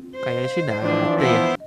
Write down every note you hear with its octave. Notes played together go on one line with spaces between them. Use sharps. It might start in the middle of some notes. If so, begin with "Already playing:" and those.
C5
E3 F3 D4
B3 E4 C5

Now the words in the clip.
Kayak sih tidak ada ya.